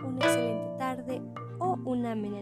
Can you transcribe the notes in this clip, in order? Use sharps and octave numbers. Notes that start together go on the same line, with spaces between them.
B3 E4 D5